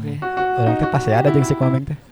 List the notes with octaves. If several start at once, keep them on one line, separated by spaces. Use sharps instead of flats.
F#4
F#4
D#4
F#4
G4
E4
E4
E4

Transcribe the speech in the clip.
Oke. Orang teh pas ya ada jeung si komeng teh.